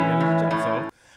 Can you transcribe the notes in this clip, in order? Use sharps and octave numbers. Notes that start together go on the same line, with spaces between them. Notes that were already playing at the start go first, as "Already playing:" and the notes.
Already playing: E3 C#4
A2
A2